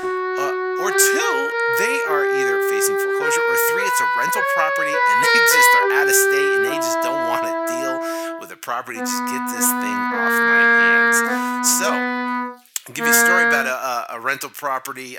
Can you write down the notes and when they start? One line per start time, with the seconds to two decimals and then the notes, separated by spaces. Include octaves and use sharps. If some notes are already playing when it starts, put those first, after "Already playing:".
Already playing: F#4
0.90 G4
1.19 A#4
1.48 A#4
2.06 G4
3.21 A#4
3.79 B4
4.36 C#5
4.93 B4
5.23 A#4
5.51 B4
5.80 G4
6.66 E4
8.96 B3
9.54 B3
10.12 A#3
11.27 B3
11.85 B3
13.00 A#3